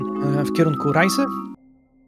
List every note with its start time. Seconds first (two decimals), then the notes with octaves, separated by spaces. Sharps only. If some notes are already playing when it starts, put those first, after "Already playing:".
Already playing: G#3 C4 D#4 F#4 C#6
0.15 G#3 C4 D#4 F#4
0.55 G3 C4 E4 E6
0.77 D#6
0.96 G3 C4 E4 C#6
1.37 A#3 C#4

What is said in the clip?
e, w kierunku Rajsy.